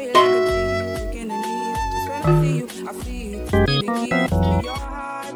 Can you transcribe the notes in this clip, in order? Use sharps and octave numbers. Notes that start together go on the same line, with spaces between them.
F#4 D#5 E5 C6
A5
D#3 F4
F#2 G#3 G4
C#3 D#6 G#6
A#3
F3 B3 C4 E5
F2 E3 F#3
C#6